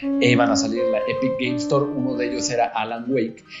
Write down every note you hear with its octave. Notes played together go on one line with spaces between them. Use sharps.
C#4
C5
D4